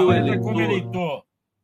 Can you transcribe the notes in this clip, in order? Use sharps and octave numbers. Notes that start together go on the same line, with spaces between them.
A#2 F#3 F5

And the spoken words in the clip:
Não, eleitor. Entra como eleitor.